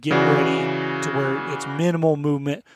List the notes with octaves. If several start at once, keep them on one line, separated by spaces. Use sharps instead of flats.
C#3 E3 F#4 D5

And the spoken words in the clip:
get ready to where it's minimal movement.